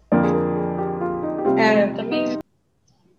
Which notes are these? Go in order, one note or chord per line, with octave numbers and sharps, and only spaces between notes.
F2 D3 F3 A#3 D5
G#4
A#4
G#4
G4
F4
D#4
G4
C3 G3 C4 F4
D#4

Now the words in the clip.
É, Eu também.